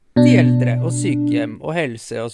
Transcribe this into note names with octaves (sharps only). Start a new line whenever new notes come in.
B2 D4